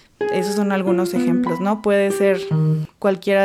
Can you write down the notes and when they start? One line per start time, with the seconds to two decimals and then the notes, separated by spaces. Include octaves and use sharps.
0.21 G#4
0.87 F4
1.16 B3
1.47 B5
2.10 G4
2.51 D#3